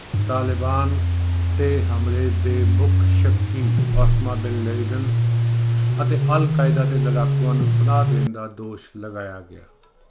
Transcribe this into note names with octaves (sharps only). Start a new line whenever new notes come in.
F#2
G#2
F2
F#2
G#2
A#2
B2
A#2
G#2
A#2
B2
C#3
D#3
C#3
A#2
C#3